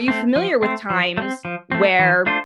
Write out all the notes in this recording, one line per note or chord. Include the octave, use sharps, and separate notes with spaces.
A3 C4
F3
A3 C4
F3
A3
C4
F3
A3 C4
E3
A3 D4 F4 C5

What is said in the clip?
you familiar with times where